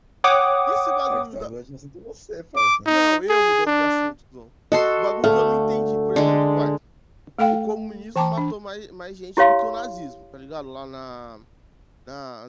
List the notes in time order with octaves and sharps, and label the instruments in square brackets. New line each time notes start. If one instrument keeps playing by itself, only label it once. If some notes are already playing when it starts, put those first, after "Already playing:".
[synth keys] C#5 F#5 G5 D6 D#6
[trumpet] D6
D#4
G#4
D4
[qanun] F#4 A4 C6 [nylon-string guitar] D#5
[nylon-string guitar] D2 A4 F5 [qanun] A3
[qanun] D3 G#3
[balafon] A3 A4 F5 G5
E3 G5 A5 A#5 D6
D4
[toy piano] E4 G4 C#5 F5 C6